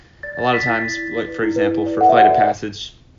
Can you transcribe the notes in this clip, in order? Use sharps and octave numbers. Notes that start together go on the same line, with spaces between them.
D5 A6
D5 A6
D5 B6
E4 A6
D5
E4
E4
B4
E4
B4
E4
D5
A4 F#5
E5
F#4 F#5
D5